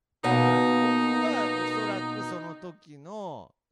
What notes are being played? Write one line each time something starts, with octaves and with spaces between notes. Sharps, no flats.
B2 A#3 D#4